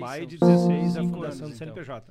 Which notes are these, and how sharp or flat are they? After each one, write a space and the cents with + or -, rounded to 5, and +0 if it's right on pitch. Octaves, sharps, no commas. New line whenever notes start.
F3 +0 A#3 +0